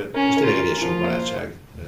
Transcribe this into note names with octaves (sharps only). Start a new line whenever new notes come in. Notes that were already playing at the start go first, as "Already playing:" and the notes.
C#4 A#4
A#4
F4
A#4
F4
F3
A#3 C5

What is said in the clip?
és tényleg egész sok barátság